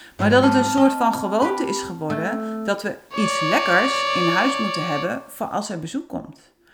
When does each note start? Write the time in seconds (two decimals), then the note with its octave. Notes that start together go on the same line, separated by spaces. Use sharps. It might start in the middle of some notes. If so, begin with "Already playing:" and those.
0.19 G#2 F3 F#3
0.43 C4 A5 F6
0.77 D#5
1.42 G4 B4
2.10 A3
3.15 C#5 D5